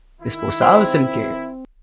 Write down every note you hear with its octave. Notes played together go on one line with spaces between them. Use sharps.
D#3 E4
C4